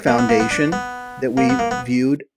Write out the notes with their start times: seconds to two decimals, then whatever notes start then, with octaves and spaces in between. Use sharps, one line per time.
0.07 A#3
0.18 B3
0.29 A#3
0.40 B3
0.51 D4
0.72 B3
1.37 A#3
1.49 B3
1.59 A#3
1.71 B3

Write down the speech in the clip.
foundation that we viewed